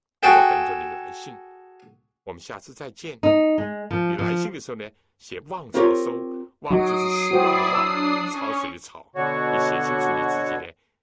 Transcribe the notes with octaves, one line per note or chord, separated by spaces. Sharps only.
F#4 G#4 A4 G5
D#4
G#3
F3
F3
C4 F4 G4 A#4 C#5
F#3 D#4 F#4 D#6 C7 D7
E4 F#4 C5 D5 G5
D4 E6
C#4 C#6
B2 D3 F#4 C#5